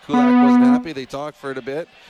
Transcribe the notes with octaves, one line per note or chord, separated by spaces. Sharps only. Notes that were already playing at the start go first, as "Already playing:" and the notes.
B3